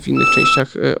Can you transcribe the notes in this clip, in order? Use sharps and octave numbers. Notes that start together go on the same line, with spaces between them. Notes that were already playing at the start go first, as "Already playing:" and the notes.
E6